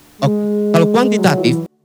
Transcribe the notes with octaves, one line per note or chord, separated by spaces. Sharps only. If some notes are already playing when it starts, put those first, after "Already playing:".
G#3
G#3
F#3
E3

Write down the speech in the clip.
Oke. Kalau kuantitatif,